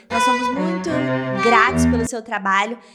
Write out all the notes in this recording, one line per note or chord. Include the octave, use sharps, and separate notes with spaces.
B4
F#3
C3
G4
E2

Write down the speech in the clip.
Nós somos muito gratos pelo seu trabalho